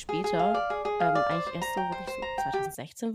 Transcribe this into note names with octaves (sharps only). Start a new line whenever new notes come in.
G#4
G#4
F5
D5
G#4
G#4
F5
D5
C5
C5
A#5
G5
C5
C5
A#5
G5
G4